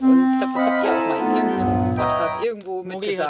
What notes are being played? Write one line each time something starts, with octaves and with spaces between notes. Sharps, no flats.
C4
C5 D#5 F5 F#5 B5
E4 A4 C5 E5 G#5 A#5
A3 B3 D#4 F4
C#2 G2 A#2 F#3 B3
B4 C#5 D#5 E5 G5 A#5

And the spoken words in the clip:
Und ich glaube, das habt ihr auch mal in irgendeinem Podcast irgendwo Mogli mitgesagt.